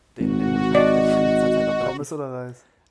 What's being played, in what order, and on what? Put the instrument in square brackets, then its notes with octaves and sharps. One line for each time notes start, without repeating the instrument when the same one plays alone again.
[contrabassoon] G#1 [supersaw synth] F#4
[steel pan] D5 [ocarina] D#5